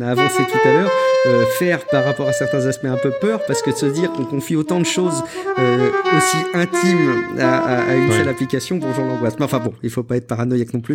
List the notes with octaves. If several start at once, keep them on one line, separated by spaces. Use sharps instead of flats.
F#4
F#4
A4
C5
D5
D5
C#5
C#5
C5
C#5
D5
A#4
A4
G#4
E4
D#4
E4
D#4
E4
F#4
G4
F#4
G#4
G4
F#4
F4
E4
F#4
F4
D#4
D#4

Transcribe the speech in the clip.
a avancé tout à l'heure, euh, faire par rapport à certains aspects un peu peur, parce que de se dire qu'on confie autant de choses euh, aussi intimes à, à, une seule application, bonjour l'angoisse. Mais enfin bon, il faut pas être paranoïaque non plus.